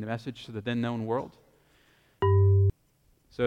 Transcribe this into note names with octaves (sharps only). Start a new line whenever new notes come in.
G2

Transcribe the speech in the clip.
the message to the then known world? So,